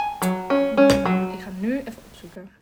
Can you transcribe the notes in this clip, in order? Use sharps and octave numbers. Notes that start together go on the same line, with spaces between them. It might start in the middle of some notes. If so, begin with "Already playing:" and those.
Already playing: G#5
F#3
C#4
C#4
F#3